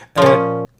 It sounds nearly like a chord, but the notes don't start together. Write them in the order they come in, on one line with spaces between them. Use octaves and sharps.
F3 A#2 C#4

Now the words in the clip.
Äh,